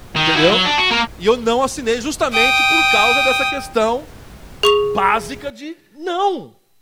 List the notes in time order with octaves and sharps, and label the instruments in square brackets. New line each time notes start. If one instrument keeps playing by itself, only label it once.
[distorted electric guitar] D#3
E4 F#4
F#3
D4
F#4
A#3 A#4
[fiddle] G5 D#6
[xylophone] G#4 C#6 F7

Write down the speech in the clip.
entendeu? E eu não assinei justamente por causa dessa questão básica de não,